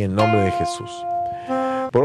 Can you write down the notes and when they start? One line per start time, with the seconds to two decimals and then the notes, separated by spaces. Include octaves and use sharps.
0.19 F4
1.49 C4